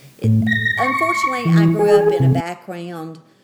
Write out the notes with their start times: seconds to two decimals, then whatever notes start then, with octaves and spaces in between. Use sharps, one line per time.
0.24 A2
0.47 A#6
0.78 C#6
1.45 E3
1.79 G#4
2.20 C3